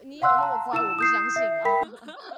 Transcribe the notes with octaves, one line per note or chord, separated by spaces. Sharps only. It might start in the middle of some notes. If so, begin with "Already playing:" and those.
F5 F#5 C6 E6 F#6
A5 A#5
E4 E6 E7
D#6 G6 C7
E5
A#4 G5 B5 B6